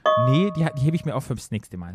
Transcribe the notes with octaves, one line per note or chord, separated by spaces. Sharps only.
D#5 C#6 D#6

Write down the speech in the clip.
nee, die, die hebe ich mir auf fürs nächste Mal.